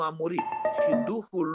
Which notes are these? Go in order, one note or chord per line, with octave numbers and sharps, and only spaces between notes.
A5
A5
D#5
D5
A#3 D#5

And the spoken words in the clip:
a murit. Și duhul